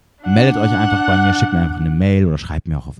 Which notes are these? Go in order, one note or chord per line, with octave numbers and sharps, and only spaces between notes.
D4 F#5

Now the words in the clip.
meldet euch einfach bei mir, schickt mir einfach eine Mail oder schreibt mir auch auf